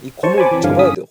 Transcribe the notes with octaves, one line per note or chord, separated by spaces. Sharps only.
C5 C#5 A5 C#6
C5 G#5 A5 B5 D6
E3 C4
G2 D3 F5
C#4 D#6 B6